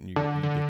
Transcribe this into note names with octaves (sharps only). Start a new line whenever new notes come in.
D3
D3